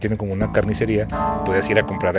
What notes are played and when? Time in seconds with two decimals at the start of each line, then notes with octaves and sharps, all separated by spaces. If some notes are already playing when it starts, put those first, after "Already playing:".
0.41 A1 E2 G2
1.12 D3 G#3 A3